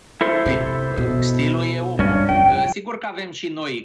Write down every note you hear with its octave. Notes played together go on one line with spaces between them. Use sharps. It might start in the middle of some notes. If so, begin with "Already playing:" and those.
E4 A4 C5
C3
B2
G2 D3 C#4
F2 G5